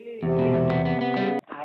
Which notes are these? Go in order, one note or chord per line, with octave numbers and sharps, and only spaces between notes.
E2 C3
B2
E2
B3
B3
B3
C#3 G3